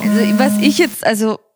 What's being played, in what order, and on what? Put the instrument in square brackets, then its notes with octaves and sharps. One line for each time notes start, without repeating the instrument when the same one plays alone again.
[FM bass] G#3